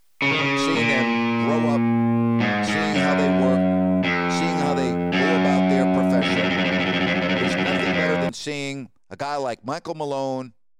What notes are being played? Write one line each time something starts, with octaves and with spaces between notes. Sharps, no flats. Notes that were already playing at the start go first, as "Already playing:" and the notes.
C#3
D#3
C#3
A#2
G#2
G#2
F#2
F2
F#2
F2
F#2
F2
F#2
F2
F#2
F2
F#2
F2
F#2
F2
F#2
F2
F#2
F2
F#2
F2
F#2
F2
F#2
F2
F#2
F2
F#2
F2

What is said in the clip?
seeing them grow up, seeing how they work, seeing how they go about their profession. There's nothing better than seeing a guy like Michael Malone